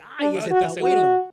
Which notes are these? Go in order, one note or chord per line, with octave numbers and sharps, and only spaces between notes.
D4
F#4
F#4